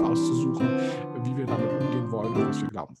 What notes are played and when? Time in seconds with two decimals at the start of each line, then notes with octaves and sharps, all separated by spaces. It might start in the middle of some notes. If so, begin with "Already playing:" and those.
Already playing: E3 G3 C4
0.16 D4
0.60 D3 F3 B3 C4 E4
1.47 C3 F3 C4 D4 F4
1.59 D4 F4
1.70 D4
1.80 D4 F4
2.24 F4
2.35 D3 A3 C4 E4 G4